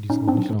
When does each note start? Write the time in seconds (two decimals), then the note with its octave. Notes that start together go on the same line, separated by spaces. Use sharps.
0.10 A#2 C#4 D#4
0.28 C4 D4
0.37 F#3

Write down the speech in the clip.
die es noch nicht genau.